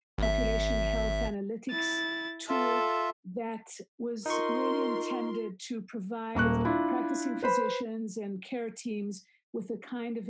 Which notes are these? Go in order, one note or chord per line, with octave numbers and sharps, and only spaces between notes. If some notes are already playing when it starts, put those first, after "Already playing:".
G#1 E5
E4 A6
F4 A4 E5
D#4 F4 A#4 C6 C#6
D#1 A#3 C#6 F#6
D4 E4 F4
B4 C5 B5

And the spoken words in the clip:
population health analytics tool that was really intended to provide practicing physicians and care teams with the kind of